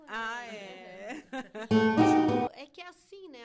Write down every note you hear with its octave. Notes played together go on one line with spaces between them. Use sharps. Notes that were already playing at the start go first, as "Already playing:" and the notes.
A3
D#4 F#4 G4
B3